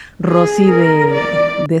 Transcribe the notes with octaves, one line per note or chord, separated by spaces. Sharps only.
G#4
A#4
D5